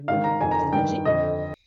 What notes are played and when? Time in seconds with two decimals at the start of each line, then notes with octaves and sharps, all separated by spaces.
0.08 G#2 D#3 F5
0.24 A#5
0.41 F2 D#3 G#5
0.51 A#5
0.73 G2 D#3 G5
1.05 F2 D3 D#5